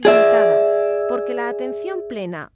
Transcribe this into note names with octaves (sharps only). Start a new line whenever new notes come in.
G#4 D5 E5